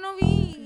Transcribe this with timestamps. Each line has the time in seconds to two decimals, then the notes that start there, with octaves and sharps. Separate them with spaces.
0.22 E1